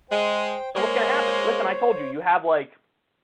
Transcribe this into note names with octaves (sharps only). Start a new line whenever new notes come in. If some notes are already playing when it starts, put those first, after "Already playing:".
G#3 C5 G5
G#3 A#3 C5 C#5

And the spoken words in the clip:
So what's going to happen? Listen, I told you, you have like